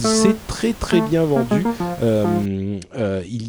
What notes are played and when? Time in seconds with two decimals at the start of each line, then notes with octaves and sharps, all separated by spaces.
0.04 A3
0.92 A3
1.36 A#3
1.51 G#3
1.65 A#3
1.80 F3
2.24 F3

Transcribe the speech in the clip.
s'est très très bien vendu il